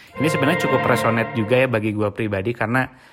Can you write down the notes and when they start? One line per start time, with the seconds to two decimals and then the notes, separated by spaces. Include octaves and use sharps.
0.14 A2 D3 A#4 C5 F5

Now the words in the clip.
ini sebenarnya cukup resonate juga ya bagi gue pribadi karena